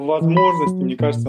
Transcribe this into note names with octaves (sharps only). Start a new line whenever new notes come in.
E3
B5
F#3
A#2